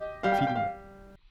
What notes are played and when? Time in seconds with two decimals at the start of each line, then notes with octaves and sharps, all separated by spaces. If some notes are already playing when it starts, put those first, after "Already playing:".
Already playing: G4 D#5
0.23 G3 F5
0.32 G5
0.39 F5
0.47 G5
0.55 F5